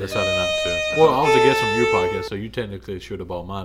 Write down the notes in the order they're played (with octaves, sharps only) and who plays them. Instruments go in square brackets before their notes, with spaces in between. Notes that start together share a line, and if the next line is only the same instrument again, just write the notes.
[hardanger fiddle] D#5
A4